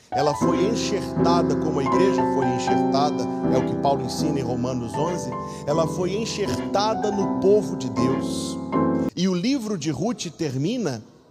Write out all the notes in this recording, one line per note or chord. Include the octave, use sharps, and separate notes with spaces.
F#5
G5
A5
B5
E2 C3 F#3 C4 E4 C6
E2 C3 F#3 C4 E4
C6
C3 F#3 C4 B5
A5
G5
C3 F#3 C4 G5
E2 C3 E3 G3 D4
E2 C3 E3 G3 D4
E2 D3 G3 B3 D4 A5
C6
E2 D3 G3 B3 D4 B5
C2 B2 G3 C4 B5
F#5
G5
A5
C2 B2 G3 C4 B5
F#2 E3 A3 C4 C6
F#2 E3 A3 C4 C6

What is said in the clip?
Ela foi enxertada como a igreja foi enxertada, é o que Paulo ensina em Romanos 11, ela foi enxertada no povo de Deus. E o livro de Ruth termina